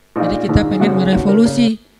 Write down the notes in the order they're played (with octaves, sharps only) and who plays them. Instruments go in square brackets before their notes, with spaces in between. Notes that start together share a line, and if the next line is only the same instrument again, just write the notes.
[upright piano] A#1 A#2 D#4
A#1 G#2 D#3
G#4
G#1 F#2 C#3 F#4
G#4
D#2 C#3 F#4
A#4
C#3 A#3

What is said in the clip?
Jadi kita pengen merevolusi